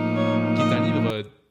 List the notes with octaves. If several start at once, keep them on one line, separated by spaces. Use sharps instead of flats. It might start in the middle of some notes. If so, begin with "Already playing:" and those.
Already playing: A2 F3 A#3 D#4
C#5
D#5